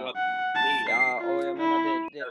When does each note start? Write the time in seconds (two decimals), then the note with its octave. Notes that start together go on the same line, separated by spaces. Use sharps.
0.16 F#5
0.56 A5
0.90 C7
1.22 F4
1.57 E4